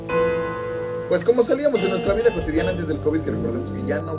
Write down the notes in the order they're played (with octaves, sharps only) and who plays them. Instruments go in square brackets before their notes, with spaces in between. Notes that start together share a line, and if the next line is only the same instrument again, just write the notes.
[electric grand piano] F2 B4 C6 D#7
[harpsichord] B1 A#3 A4 [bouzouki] F5
[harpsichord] G#4 A4
G#4
[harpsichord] F#3 A3 E5 [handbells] A#4
[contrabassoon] G#1
A#2
C2
G2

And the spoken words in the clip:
pues como salíamos en nuestra vida cotidiana antes del COVID, que recordemos que ya no